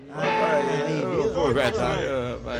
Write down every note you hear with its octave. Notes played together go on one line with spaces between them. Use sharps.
B3 A4 C#5 F5 G#5 A5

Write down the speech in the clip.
Bota aí, ô, pô, verdade, ah, vai.